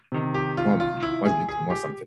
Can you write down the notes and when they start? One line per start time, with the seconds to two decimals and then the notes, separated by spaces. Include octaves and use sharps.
0.12 C3 D#3
0.34 G4
0.57 F4
0.80 F4
1.03 E4
1.25 G#4
1.49 G#4
1.70 G4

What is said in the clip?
Moi, moi, je dis que moi, ça me fait